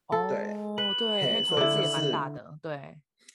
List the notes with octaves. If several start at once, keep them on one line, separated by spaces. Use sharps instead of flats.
A4
B4 F#7
D3 E4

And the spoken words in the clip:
哦，对，对，所以就是蛮大的，对。